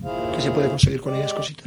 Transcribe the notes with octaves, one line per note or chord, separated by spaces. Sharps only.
D#2 A#2 E4 G#4 C5 F5
G#3 G4 D5